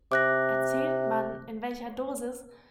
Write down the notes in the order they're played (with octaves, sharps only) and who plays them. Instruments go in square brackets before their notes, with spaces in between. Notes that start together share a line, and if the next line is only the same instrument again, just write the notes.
[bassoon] C3 [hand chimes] D6 F#6 A#6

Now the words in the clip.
erzählt man in welcher Dosis